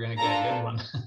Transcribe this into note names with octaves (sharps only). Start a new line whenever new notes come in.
D4 F4 A4 A#5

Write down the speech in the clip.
going to get a good one,